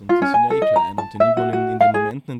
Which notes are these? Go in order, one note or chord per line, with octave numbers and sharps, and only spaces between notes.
F4
C#4
G#5
A4
D#5
A#5
A5
E5
F#4
F#4
F5
G#4